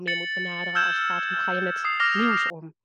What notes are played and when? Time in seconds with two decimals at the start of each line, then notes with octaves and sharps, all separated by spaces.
0.07 A6 C#7 F#7
0.75 E6 F6 G6 G#6 E7
1.85 D#6 C7
2.00 D6 F6 A#6 F7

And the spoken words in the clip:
meer moet benaderen als het gaat, hoe ga je met nieuws om?